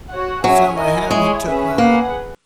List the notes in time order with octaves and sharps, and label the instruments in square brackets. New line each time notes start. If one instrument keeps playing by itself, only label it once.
[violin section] F#4 C#5 F#5
[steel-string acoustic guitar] F#3 [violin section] C#4 G#4 C#5 E5 G#5
[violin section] E4 A#4 D#5 G#5
[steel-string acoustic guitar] G#3 [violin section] E4 G#4 C#5
[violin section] C#4 G#4 B4 E5
[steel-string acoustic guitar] A#3 [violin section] G#4 B4 F#5